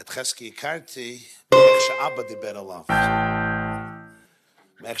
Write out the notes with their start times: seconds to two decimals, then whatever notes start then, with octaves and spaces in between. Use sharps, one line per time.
1.52 C5
2.89 A1 G5 A5 G6